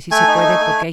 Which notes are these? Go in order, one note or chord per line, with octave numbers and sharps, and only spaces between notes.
A3 G#5
D#4
A3
A3